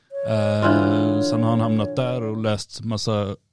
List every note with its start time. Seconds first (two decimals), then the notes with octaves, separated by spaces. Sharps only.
0.12 C#5
0.62 D3 E3 F4 C#5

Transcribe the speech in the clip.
Eh, sen har han hamnat där och läst massa